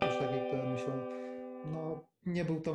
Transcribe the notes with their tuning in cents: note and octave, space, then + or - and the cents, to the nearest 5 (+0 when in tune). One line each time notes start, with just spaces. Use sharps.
B3 +45 G4 +0 D5 +20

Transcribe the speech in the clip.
też takie, które myślę, no nie był to